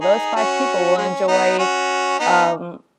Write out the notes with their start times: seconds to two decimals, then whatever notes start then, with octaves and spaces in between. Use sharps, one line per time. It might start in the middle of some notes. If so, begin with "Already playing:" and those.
Already playing: D#4 G#4
0.36 C#4 F#4
0.98 G#3 C#4
1.28 B3 D#4
1.59 C#4 F#4
2.19 B3 D#4